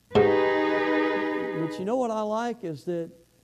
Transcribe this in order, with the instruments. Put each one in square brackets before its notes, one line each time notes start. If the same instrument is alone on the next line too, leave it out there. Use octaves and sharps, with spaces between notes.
[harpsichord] G#2 [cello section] D#4 G#4 B4 [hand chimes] G4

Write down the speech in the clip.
But you know what I like is that